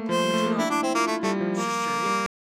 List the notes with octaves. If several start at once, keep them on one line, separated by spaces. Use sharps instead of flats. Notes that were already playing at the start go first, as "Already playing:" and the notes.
Already playing: A3 A#3
F3 C5
A3
A#3
D4 E4
D4 E4
C4 E4
A#3 F4
A3 E4
G3 A3
F3
A#3
G3